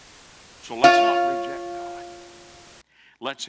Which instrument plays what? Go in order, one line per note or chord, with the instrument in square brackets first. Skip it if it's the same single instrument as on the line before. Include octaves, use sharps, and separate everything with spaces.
[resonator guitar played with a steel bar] F4 C#5 F5